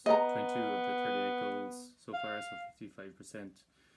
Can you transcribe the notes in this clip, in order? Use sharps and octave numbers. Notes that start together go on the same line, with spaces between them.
B3 D#5 A#5
F5